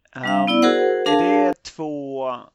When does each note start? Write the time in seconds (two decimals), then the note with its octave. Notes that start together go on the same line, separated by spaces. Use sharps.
0.24 G3 D4 F5
0.47 B3 E4 D5 E6
0.62 F#4 G#4 A#4 C5 F#5
1.06 D4 G#4 A#4 F5 A5